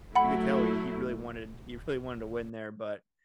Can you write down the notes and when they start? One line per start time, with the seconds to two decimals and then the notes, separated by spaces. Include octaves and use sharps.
0.15 F#3 A3 E4 F#5 B5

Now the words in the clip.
you could tell he he really wanted he really wanted to win there, but